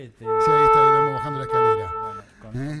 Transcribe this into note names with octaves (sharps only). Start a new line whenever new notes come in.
A4
A4